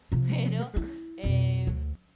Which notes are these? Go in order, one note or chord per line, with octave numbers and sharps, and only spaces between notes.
C3 F3
E4
F2 B2
D2